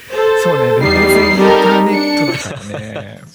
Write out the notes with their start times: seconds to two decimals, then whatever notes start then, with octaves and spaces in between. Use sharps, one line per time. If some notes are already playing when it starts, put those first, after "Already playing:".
0.11 A4 C5
0.83 E2 G3 D#4 C7
1.38 G3 C4 D#4 G4 A4 A#4
1.91 D4 C#7